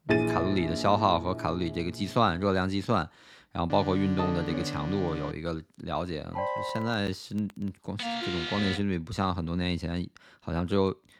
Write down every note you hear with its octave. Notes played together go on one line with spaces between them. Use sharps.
A#1 E3 G#4 A6 D#7
D3
A4 D#5 A5
B3 C#4
C5 D5 G5 A5 B5
A#3 B3 F5
F4
D#2